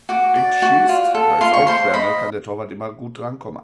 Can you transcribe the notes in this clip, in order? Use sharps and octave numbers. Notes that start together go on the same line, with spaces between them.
F#4 D6
D5
F#4
F4
A4
F4 C6
C#6
C5 C6
D#5 B5